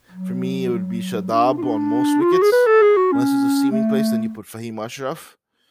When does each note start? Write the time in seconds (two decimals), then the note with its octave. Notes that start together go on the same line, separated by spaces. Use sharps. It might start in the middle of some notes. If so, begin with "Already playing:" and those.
0.12 F#3
0.72 F#3
1.31 D4
1.57 F4
1.62 D4
2.21 F4
2.32 F#4
2.42 G#4
2.52 B4
2.67 A4
2.82 G#4
2.97 F#4
3.12 C#4
3.71 A3